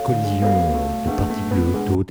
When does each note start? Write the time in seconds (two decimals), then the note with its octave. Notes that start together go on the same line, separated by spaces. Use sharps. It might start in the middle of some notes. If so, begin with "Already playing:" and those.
Already playing: F#4 A4 C#5 F5
0.09 D3
0.24 G#3
0.42 B3 F#4 A4 C#5 F5
0.74 A3
1.07 A3 D4 G#4 B4 F#5
1.30 A3
1.51 B3
1.73 G#3 D4 G#4 B4 F#5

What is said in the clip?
collision euh, de particules de haute